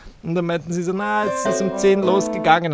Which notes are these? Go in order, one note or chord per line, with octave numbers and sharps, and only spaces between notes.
C5
C4 D5
C4 F#4 A4 C#5 E5
G3
A3 B3 D#4 B4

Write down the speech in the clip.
Und dann meinten sie so, na, es ist um 10 losgegangen.